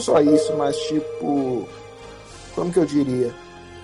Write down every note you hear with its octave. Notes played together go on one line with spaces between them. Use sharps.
A4 A#4 D#5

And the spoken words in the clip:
só isso, mas tipo, como que eu diria?